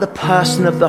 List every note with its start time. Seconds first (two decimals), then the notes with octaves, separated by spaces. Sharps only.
0.22 D#3
0.41 B3
0.59 D#3